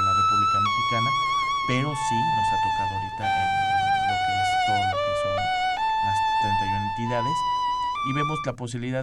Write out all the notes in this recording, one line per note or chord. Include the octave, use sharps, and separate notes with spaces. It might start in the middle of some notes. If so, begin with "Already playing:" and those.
Already playing: E6
C#6
A5
G5
F#5
D5
F#5
A5
B5
D6